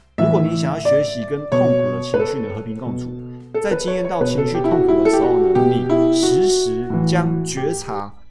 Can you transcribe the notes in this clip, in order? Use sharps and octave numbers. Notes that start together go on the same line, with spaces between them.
A2 E3 E5
D5
B2 C#5
B4
A4
B2
A4
B4
C#5
C#5
B2 B4
A4
G4
E4
F#4
E4
A4
G4
F#4
B2 G4
E4
F#4
A2 E3
G4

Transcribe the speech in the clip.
如果你想要学习跟痛苦的情绪呢和平共处，在经验到情绪痛苦的时候呢，你时时将觉察。